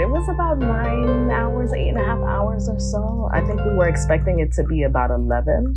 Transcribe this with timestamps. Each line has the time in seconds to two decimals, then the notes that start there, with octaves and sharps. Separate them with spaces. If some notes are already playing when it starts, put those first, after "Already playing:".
Already playing: D2 D3 C6
0.15 A5
0.60 C2 C3 A3 F5
0.84 D5
1.03 A4 C5
1.30 A4
1.98 G2 G3 C5
3.35 G2 D3 A3 C5
3.58 F5
3.80 A5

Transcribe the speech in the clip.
It was about nine hours, eight and a half hours or so. I think we were expecting it to be about 11.